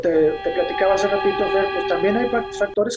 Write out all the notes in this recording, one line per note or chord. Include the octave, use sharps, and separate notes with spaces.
G4 G#5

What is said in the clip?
te, te platicaba hace ratito, Fer, pues también hay factores